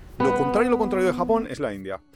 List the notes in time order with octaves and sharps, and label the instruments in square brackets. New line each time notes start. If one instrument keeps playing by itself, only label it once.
[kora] B3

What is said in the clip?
Lo contrario, lo contrario de Japón es la India.